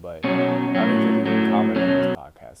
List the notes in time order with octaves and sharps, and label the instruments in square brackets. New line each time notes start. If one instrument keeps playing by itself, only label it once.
[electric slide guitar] B2 F#3 C#4
A2 F#3
A2 F#3
B2 F#3 C#4